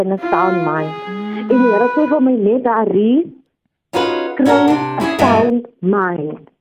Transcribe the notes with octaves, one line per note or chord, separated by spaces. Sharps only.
F4
G#4
B4
C#4 D#4 F4 F#4 G#4 B4
C#4 E4 F#4 A4 A#4
C3 D4
C#4 E4 G4 G#4
G2 B2 E3 G#3 B3 D#4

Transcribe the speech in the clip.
and a sound mind. Mm. En die Here sê vir my net daar kry 'n sound mind.